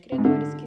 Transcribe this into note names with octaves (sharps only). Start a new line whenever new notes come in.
C3
G#2
D3